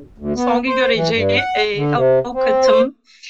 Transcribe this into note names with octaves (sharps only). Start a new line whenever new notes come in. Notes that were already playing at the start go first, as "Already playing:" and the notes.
D2
B3
C5
E3
G2
F#5
D3
C3
C4
C5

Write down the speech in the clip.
Songül Göreci, e, avukatım.